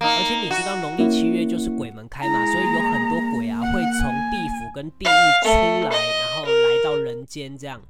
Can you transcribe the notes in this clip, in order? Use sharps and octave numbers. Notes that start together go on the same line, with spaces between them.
A#3 D#4
F#4
A#3 C#4 E4
G#3 E4 A#5
A#3
F#5
G#5
F5
A3
D#5
A#4